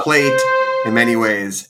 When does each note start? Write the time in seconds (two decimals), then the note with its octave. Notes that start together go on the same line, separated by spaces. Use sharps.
0.16 C5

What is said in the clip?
plate in many ways.